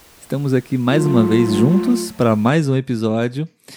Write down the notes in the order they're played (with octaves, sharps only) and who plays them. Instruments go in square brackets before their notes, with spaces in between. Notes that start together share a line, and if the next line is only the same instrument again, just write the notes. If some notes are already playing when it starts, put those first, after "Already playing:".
[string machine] F#3 A3 [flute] F4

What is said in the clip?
Estamos aqui mais uma vez juntos para mais um episódio